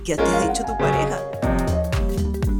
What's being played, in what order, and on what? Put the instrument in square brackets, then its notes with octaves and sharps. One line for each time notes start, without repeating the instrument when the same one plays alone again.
[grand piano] G#3 C#4 F4 A#4 [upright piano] D#5
[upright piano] F5
F#5
G#5
[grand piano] C#3 F#3 C#4 G#4 [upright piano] G#5
[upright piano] D#5
C#5
[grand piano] C3 F3 C4 D#4
[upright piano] D#5